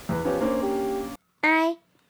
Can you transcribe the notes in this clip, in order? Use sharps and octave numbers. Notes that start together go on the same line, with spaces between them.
E2 B4
F3 B3 C#4 G4
A#3 C#4 D4 C5
G4